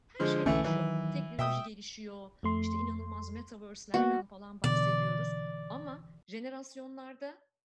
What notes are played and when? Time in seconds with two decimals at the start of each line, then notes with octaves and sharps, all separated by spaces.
0.19 D3 F3 G#3
0.46 B1 D3 E3 A3 C#4
0.64 D#3 E3 F#3
1.39 B2 E5 G5 D#6
2.43 F2 A3 C6
3.94 A#3 B3 F#4
4.64 B2 D3 E3 D5